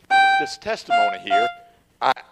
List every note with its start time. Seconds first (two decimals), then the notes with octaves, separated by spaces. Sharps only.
0.11 G5
0.90 F5
1.31 F5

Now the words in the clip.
this testimony here, I,